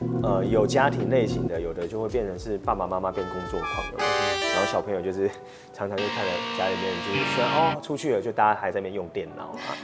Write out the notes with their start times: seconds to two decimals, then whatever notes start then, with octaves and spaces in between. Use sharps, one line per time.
0.01 B2 E3 A#3 C4 F4 F#4
3.12 A4
3.63 G#5 D6
3.99 G4 G#4 D5 F#5 C6
4.42 E4 D5
5.98 A#3 C5
7.15 C#3 G3